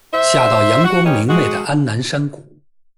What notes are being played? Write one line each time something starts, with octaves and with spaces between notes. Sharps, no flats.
C5 E5
F#4
E2 B3 C#4 D#4 G4 D#5
G#3 F#4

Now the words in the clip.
下到阳光明媚的安南山谷，